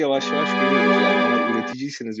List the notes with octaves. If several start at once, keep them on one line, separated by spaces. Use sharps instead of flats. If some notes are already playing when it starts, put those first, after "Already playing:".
G3 B3 G4 G#4 D5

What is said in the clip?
yavaş yavaş görüyoruz. Yani eğer üreticiyseniz